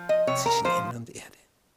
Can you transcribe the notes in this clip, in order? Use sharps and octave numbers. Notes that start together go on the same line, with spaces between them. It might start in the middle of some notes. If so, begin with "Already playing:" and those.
Already playing: F3
D#5
C3 C#5
A#4
F3 C5